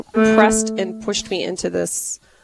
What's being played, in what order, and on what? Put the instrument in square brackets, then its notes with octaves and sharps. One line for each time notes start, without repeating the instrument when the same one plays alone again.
[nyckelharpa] A3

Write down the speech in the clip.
pressed and pushed me into this